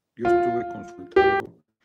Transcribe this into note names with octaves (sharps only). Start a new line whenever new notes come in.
F4
G4